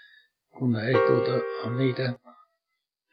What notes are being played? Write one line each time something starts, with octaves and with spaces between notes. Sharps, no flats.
G4 A#4 C5 C#6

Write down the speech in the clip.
kun ei tuota, niitä,